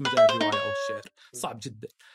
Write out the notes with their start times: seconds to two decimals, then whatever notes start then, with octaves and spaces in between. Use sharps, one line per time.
0.05 B4
0.17 E5
0.29 C5
0.41 D#4
0.52 C#5